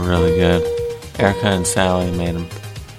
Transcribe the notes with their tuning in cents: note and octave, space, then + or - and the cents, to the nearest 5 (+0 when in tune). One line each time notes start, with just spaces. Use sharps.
A#4 +30
A#4 +45